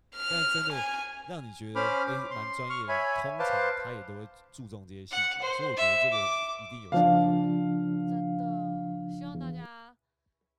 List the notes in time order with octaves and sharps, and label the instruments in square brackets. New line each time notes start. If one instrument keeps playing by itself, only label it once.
[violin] F6
G#5
[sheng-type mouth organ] C#4 C5 B5 D6 F6
D6
C6
C#6 F6
C#5 E5 G#5 B5
B4 C5 F5 A5 C6 D6
[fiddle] F#5
C5
E5
D6
[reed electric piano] C#3 F3 D4 [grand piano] F5
[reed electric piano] E2